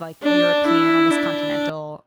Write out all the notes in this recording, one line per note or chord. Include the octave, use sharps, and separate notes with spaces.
D4
E4
D4